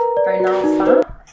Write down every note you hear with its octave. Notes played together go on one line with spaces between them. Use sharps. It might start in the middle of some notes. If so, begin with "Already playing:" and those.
Already playing: A#4 B4 A#5
D5
F#4
D#4
B4 C5